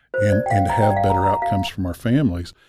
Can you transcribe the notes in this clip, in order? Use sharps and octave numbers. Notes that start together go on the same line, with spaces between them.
C5
D5
G5
F5
A#5
G5
D5
F5
A#5
A#5
F5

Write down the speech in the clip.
and and to have better outcomes from our families.